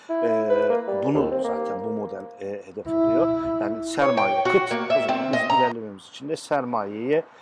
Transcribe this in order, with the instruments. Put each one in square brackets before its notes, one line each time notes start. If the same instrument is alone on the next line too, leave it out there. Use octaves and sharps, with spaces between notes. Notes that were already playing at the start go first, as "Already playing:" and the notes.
[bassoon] E4
E4
B4
A#3
G3
D#2
C4
A#3
[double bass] E4
[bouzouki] C#5
G5
F#4
A#3
E5
C4
D#5
A#5